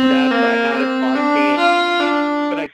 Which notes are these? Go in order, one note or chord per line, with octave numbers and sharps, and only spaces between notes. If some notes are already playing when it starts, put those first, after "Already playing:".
Already playing: C4
A#3
C4
D4
F4
D4